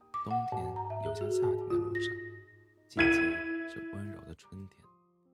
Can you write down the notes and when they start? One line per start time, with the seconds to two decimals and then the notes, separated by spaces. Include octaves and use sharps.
0.14 D6
0.31 F#5
0.52 G#2
0.76 A#5
0.90 E5
1.06 G#4
1.21 F#4
1.44 G#2
1.70 F4
1.95 A#6
2.97 E4 G#6 D#7